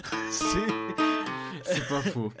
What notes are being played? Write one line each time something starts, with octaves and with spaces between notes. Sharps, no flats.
A2
A3 D#4
A2
A3 D#4
C3